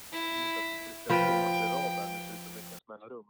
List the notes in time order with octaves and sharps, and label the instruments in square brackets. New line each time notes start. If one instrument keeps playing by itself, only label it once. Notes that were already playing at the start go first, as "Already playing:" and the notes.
[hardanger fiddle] E4
[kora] F3 B4 [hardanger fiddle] G5